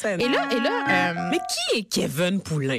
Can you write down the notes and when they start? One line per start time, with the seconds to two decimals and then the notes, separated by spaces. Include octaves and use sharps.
0.22 C#4 G#5
0.86 G#1 C3 D#4 G6 B6
1.16 F5 F#5 D6